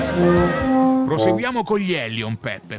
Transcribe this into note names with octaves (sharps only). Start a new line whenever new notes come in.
F3
C4
A2